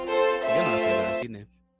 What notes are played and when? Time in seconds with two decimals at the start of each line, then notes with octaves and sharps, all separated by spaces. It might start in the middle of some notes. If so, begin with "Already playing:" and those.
Already playing: C4 F4
0.08 A4 C5
0.44 A3 C4 F4 A4 C5 E5